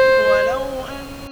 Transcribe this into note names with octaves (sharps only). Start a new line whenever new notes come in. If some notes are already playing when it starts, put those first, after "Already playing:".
Already playing: C5